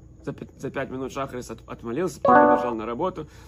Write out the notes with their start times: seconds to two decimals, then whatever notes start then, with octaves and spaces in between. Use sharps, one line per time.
2.25 C#5
2.28 B3
2.32 F#4
2.35 D4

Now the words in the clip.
За, за пять минут Шахрис от, отмолился, потом побежал на работу.